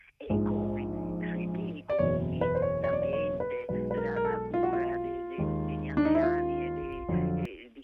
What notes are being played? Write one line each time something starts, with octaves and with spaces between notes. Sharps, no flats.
A#1 G#2 F3 G#3
D5
F#1 E2 B2 C#5
B4
C5
C#5
C#5
D5
C#5
C#5
B4
B1 B2 G#3 B4
B4
A#4
A#4
A4
F4
F#4
F4
D#2 D#3 G#3
D4
D#4
E4
F4
F2 D3 F#3